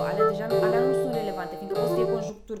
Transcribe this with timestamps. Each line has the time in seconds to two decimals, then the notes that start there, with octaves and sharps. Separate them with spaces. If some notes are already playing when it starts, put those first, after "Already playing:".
Already playing: D3 E3
0.19 A4
0.50 D3 E3 G4
0.61 F#4
0.73 G4
1.13 D#3
1.70 G4
1.75 D3 E3 G#4
1.89 F4
1.97 F#4
2.06 G4